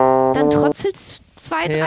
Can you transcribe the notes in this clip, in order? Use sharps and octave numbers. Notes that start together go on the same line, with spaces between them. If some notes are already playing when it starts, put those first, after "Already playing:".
Already playing: C3
D3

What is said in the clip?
Dann tröpfelt es zwei, Ja.